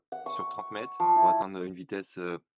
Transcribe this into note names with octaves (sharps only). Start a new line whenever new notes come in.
F#5
C#6
F3
E4